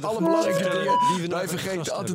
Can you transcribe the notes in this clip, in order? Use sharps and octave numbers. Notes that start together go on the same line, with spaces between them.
E4
C#5
C#5
B5